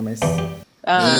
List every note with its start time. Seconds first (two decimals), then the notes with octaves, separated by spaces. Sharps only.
0.22 E2 E3 G3 G4
0.38 G4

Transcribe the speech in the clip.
Mas. Ah.